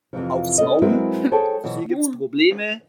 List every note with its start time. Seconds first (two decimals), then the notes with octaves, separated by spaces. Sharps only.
0.13 F2 C3 E3 F3
0.58 B3 C#4 A4 D#5
0.82 F#3 G#3 C4 E4 A#4 B4
1.31 G#4 A4 C5 C#5 G5 A5
1.64 B2 E3 F#3